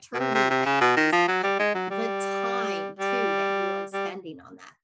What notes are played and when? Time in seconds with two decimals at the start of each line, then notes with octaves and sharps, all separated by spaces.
0.14 B2
0.19 C3
0.34 C3
0.50 C3
0.66 C#3
0.81 B2
0.97 D#3
1.12 F3
1.28 F#3
1.43 G3
1.59 G#3
1.74 F#3
1.90 G3
2.99 G3
3.93 G3